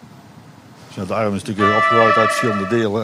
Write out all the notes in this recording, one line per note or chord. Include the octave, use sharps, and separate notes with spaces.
D5 E5